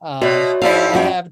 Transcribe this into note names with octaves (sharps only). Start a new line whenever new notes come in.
B2 F#4 C#5 D5 E5
G#2 F3 E4 D5 F5
F#2 F#4 G5